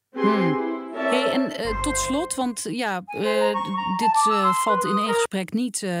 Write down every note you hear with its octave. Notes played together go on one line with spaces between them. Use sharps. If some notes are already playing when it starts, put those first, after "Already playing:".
C4 G4 G#4 B4 G#5 C6
E4
C4 A#4 C#5 D5 E5 A5
G1 C5
G#5
C5
A#5
C#6
A#5
A5
D6
E6
C6
B4
D#6
A#4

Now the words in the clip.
Hmm hey, en uh, tot slot, want ja, uh, dit uh, valt in één gesprek niet